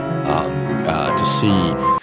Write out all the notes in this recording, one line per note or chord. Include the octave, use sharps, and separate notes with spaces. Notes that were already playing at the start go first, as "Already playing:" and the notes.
Already playing: C#3 F#3 C#4 E4
C#3 F#3 C#4
A2 F#3 C#4
C#3 E3 G#3 C4 E4 C6
C2 C3 E3 G#3
C6